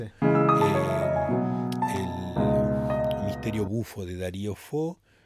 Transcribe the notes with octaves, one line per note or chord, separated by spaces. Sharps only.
C#3 E3 G#3
E6
D#6
A5
C#5
E5
D#5
G#5
B2 F#3 B3
A5
C#2 B2 G#3 D#4
D#5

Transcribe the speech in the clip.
Ah, eh, el Misterio Bufo de Darío Fo